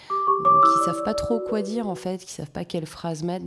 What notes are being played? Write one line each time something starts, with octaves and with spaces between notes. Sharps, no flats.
G4 D6
G4 C#6
C#5 D6
E4 E6
D5
D5
D5
F#4
B4
F#4
F#4